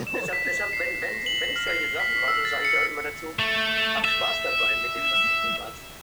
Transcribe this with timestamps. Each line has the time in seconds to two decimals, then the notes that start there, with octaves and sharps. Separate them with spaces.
0.07 E7
0.33 B6
0.73 C7
1.02 A#6
1.26 F#7
1.56 F6
1.67 C7
2.00 B6
2.28 E6
2.45 A6
2.65 C#7
3.39 A3
4.05 E5